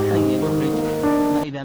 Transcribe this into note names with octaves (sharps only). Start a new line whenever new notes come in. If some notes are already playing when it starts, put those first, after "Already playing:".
Already playing: G#2 G4
G#2
D#3
A#3
D4